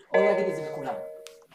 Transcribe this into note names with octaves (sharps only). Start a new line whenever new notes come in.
A#4 C#5 D#5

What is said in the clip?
או להגיד את זה בכולם.